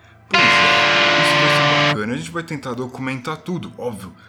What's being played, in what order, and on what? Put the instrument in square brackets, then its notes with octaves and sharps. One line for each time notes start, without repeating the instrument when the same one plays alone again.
[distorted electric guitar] D3 F4